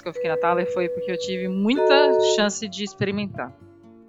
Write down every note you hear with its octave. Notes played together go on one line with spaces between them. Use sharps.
B4
F#4 A4 D#5 A#5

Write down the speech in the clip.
que eu fiquei na Thaler foi porque eu tive muita chance de experimentar.